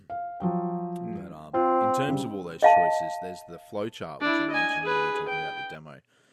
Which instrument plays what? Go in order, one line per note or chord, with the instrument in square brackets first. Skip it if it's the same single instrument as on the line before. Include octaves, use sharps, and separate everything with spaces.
[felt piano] F5
F3 F#3 G5
[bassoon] C4 [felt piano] F4
[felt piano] C#3 G3
[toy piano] D#5 F5 A5
[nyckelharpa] D4 E4
D#5 G#5
G#4 B4
G5